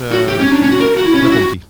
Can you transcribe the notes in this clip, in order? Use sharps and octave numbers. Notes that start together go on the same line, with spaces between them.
F#4
G4
C#4
D4
C#4
F#4
A#4
F#4
E4
C#4
E4
F#4